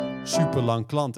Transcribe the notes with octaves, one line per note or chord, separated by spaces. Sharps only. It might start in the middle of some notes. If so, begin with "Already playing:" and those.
Already playing: C2 D5
C3 E3 E5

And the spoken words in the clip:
super lang klant?